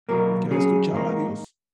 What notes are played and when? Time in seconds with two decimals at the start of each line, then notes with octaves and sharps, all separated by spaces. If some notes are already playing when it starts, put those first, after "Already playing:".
0.09 B2 F#3 A#3 A#4
0.50 C#3 F#3 C#4 G#4
0.92 G#2 D#3 A#3